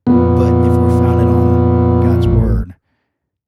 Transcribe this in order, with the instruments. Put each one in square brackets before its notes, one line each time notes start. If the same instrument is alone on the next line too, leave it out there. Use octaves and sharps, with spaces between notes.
[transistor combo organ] F2 A#2 [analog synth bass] B3
[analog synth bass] A1